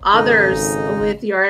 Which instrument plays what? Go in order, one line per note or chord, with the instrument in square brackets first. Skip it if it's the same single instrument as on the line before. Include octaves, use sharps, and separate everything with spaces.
[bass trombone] G#1 [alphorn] C#3 [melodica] D#4 D#5 [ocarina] A4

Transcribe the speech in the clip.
others with your